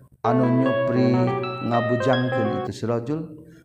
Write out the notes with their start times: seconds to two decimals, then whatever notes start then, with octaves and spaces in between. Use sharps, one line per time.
0.25 A3
0.43 E4
0.66 C#5
0.96 A2
1.14 F#3
1.27 G4
1.43 E6
1.74 D#5
2.00 C5
2.13 G#6
2.32 C4
2.45 F#4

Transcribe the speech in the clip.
anu nyupri ngabujangkeun itu si rajul